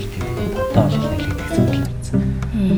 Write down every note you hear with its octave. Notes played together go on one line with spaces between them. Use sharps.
B2
G#3
C5
C#4
A3
D#4
D4
D3
E4
C#4